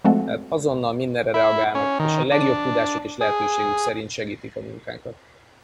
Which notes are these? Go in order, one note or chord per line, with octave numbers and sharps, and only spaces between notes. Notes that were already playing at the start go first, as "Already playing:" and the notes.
F3 G#3 A3 C4 F#4 A4
E4
C#4
D#3
D4
G#4